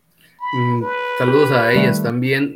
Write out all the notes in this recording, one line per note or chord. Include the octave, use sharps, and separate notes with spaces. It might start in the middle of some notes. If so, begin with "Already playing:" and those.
B5
B4
G4
D#3 G3 A3